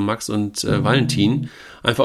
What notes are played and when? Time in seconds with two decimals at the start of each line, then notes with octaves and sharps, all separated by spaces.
0.68 C3 D#3 A#3